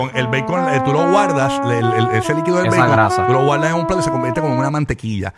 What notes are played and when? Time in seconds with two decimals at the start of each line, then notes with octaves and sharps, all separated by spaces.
0.13 A3
0.55 C4
0.97 C#4
1.40 C#4
1.82 F#4
2.24 E4
2.67 E4
3.09 F#4
3.51 E4
3.93 E4
4.35 D#4